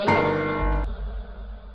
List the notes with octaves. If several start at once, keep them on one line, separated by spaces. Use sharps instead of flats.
G1 D#3 D4 A#5 C7